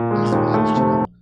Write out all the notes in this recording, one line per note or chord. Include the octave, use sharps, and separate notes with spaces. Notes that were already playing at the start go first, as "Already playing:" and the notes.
Already playing: A#2
G#3
D#2
A3
C3